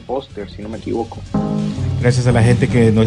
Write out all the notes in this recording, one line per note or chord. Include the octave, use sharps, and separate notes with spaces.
D#3 G#3 C4
F#2 C3
D#2 A2 F#3 G3
A2 D3 F3 F#3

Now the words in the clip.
Foster, si no me equivoco. Gracias a la gente que nos